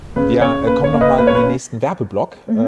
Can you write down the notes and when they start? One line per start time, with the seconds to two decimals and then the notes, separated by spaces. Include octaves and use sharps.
0.16 C#3 B4
0.41 C#3 C#5
0.67 A#3 B4
0.84 C#5
0.93 A#3
1.01 B4 D#5
1.18 A#3 B4
1.27 C#5
1.35 B4
1.43 C#4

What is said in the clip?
wir äh, kommen nochmal in den nächsten Werbeblock, Mhm.